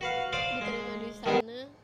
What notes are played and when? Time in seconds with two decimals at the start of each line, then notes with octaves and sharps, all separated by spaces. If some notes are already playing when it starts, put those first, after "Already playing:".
0.01 F#4 B4 F5
0.33 C5 D5 F5 C6 D#6
0.61 G#3 C6
1.26 D#3 G3 G#3 B3 D4 D#4